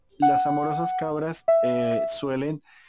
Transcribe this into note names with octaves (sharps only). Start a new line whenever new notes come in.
F#5
E5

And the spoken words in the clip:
las amorosas cabras eh, suelen